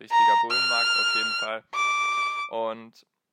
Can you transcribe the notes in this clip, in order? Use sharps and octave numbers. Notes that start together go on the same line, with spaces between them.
A#5
F6
D6